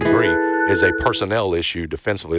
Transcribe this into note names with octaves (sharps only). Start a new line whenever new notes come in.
E3 G#4
A4 F#6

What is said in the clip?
degree, is a personnel issue defensively.